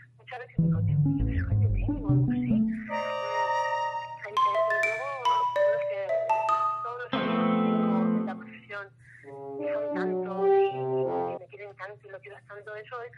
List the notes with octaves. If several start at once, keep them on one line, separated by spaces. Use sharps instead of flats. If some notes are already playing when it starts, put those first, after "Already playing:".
E3
G#2
D3
C#4
A1
F2
G#2
F#1
D4
C3
B3
A3
C5 D5 D#5 A#5
C6
E5
A6
D7
B5
D5
E5
A5
D#6
F3 A3 B3 C4
C#3
D4
F#3
G4
C3
F2